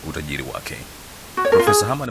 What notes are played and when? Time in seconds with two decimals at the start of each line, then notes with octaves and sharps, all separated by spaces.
1.37 F#4
1.45 C#5
1.52 A#4
1.59 F4
1.67 G#4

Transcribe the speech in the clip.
utajiri wake. Profesa Herman